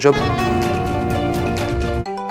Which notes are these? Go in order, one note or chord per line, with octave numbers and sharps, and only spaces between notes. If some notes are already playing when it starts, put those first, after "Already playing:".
C#3 G#4
F#4
F4
F#4
F3 G#3
C#3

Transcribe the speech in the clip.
Job.